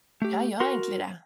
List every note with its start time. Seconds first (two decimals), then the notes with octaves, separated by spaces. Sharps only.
0.22 A3 G4
0.60 F#4 A#4 C6